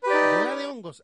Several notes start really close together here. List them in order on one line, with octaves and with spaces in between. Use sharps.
B4 G4 D5 D#4